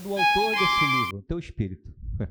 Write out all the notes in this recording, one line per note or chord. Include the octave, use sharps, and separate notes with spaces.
G#5
C6 D6